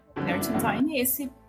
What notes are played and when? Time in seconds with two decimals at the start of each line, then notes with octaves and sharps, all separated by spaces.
0.16 G1 F#2 D3
0.27 D4
0.41 E4
0.54 F#1 E2 D3 F#4